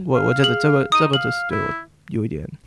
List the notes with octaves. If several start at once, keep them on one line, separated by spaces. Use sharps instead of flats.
F5
G#4 F#7
D#4 D#6 D#7
F5 F#7
E4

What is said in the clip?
我我觉得这个这个就是对我有一点